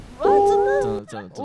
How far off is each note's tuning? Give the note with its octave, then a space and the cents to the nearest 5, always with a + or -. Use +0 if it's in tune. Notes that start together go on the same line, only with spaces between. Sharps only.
G4 +45